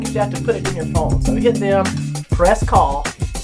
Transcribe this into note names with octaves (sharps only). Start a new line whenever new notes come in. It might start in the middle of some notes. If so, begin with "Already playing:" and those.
Already playing: D2 A3 C4
C3
D2
C3
D2
C3
F#2 A3 C4
D3
F#2
D3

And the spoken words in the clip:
because you have to put it in your phone. So hit them, press call,